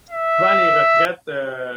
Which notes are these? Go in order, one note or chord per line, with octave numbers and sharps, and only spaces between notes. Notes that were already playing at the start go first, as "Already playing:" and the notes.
E5